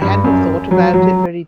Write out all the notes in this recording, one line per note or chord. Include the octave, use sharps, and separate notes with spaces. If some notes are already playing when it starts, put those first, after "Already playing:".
G2
F#2
F#3
F#3